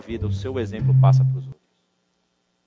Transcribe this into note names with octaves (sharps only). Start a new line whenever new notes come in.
F2
G2
C3